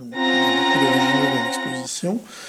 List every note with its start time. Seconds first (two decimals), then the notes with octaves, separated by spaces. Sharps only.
0.15 C4 C#4 F4 F#5 A#5 A#6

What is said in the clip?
on a beaucoup d'originaux dans l'exposition,